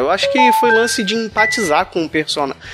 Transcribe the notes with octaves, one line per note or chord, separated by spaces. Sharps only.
C#5
A5
G6
B6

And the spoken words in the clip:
Eu acho que foi lance de empatizar com o persona,